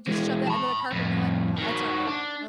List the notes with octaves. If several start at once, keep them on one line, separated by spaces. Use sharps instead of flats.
E3 G#3
A5 B5
F2 A2
D#3 F#4
D4